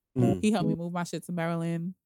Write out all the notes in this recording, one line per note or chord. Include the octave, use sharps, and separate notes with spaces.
B2 F#3 C#4 F4
D#3 G#3 B3